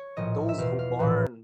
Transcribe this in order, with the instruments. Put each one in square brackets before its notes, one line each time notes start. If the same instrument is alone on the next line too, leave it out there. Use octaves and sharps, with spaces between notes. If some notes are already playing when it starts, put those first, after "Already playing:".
Already playing: [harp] C#5
A#1 A2 F3 D#5
E5
E2 B2 F5
F5
A#1 A2 E3 B4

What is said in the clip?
those who born